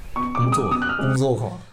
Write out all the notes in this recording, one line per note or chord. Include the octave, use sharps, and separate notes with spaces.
B2 C#6
D6
G#3 C4
D#6
B2 D#6
F#6
F6
G#3 C4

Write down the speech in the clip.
工作狂，工作狂。